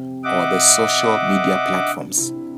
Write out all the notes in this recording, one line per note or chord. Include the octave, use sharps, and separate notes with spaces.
D#5 E5 F#5 D6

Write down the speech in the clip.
or the social media platforms